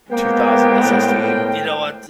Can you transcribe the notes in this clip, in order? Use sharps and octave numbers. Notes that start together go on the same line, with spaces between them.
G#3 A#3 B3 A#4 C5 G5
A2